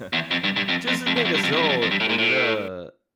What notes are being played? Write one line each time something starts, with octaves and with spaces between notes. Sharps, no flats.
E2
F2
G2
G2
F2
F2
F2
E2
F2
G2
F2
E2
F2
G2
F2
F2
G2
A2
A#2
A2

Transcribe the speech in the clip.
就是那个时候，我觉得